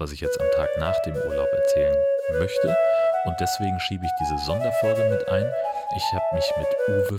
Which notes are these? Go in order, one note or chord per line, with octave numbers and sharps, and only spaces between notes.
B4
C#5
D5
E5
B4
C#5
B4
C#5
B4
C#5
E5
F#5
F#5
G#5
D5
E5
E5
C#5
C#5
B4
C#5
D5
E5
G#5
G#5
G#5
A5
E5
C#5
D5
C#5
B4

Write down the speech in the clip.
was ich jetzt am Tag nach dem Urlaub erzählen möchte und deswegen schiebe ich diese Sonderfolge mit ein. Ich habe mich mit Uwe